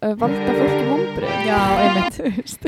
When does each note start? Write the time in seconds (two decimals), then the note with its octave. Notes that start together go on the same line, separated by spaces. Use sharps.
0.21 D3 G3 A#4
1.23 A#2 G3 G4
1.75 F4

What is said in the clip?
valda fólki vombriðum já, einmitt.